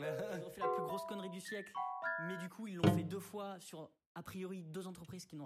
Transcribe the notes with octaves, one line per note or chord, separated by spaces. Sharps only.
A#4 C5 D#5
F#4 G#4 B4 F#5 C6
E5 B5
A6 A#6
F#5 G5 B5 C#6
E5 B5 F6 F#6 G#6 A6
G#2 F3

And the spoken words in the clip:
là. Ils ont fait la plus grosse connerie du siècle, mais du coup ils l'ont fait deux fois sur a priori deux entreprises qui n'ont